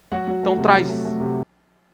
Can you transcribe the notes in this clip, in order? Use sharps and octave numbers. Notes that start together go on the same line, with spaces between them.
F#3 F#4 F#5
F#3
A3
C3
F#3
A3
A3
C3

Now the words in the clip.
Então traz.